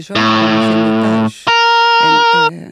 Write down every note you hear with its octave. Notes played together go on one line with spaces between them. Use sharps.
A2
A#4